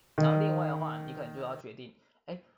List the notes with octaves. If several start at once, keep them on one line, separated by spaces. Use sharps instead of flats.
D#3